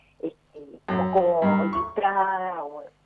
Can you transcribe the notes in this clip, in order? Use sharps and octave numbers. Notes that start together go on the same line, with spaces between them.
F#2
G2
C#6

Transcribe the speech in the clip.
este, poco ilustrada o